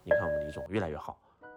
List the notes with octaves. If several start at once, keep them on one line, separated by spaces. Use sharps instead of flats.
D5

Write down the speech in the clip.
你看我们李总越来越好，